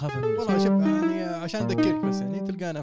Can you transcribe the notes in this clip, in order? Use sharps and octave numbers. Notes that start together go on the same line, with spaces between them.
G#4
A4
G3
D#4
E4
A#2
D#4
G3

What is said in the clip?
خاف من والله شوف يعني عشان أذكرك بس يعني تلقانا